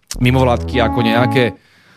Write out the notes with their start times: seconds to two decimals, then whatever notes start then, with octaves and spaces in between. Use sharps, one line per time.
0.14 D#1
0.29 E2
0.72 D#2 C#4
0.99 A2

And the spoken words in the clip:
mimovládky ako nejaké